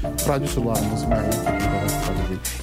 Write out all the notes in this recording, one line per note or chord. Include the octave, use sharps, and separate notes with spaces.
D2 D5 E5
D2
F3
C3
D2 D#5 F5
D2
D2 D5 E5
F3
G2 D#5 F5
D3
D3
D3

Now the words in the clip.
Prodüserlərimiz müəyyən texnikadan istifadə edir.